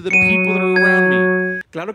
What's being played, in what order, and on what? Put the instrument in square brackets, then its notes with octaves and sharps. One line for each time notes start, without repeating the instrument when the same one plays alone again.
[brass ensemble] F#3 [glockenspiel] C#7 D#7
[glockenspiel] G#6